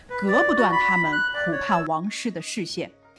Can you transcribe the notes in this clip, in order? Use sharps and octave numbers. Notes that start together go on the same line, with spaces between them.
B4
D5
F#4
B5
F#6
D5
C#5
E6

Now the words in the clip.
隔不断他们苦盼王师的视线。